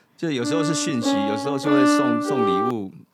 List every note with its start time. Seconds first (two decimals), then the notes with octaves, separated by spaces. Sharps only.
0.42 D4
1.03 C#4
1.64 D4
2.25 G4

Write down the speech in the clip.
就有时候是讯息，有时候就会送送礼物，